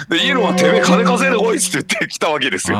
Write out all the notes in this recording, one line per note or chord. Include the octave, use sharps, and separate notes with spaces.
F#3 F#4 C5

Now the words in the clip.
でいいのはてめえ金稼いでこいっつって言ってきたわけですよ。